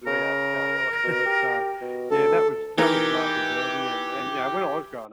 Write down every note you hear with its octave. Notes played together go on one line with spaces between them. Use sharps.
C#3 A#4
B2
G4
B2
D2 A4
E3 D#4 G4 A#4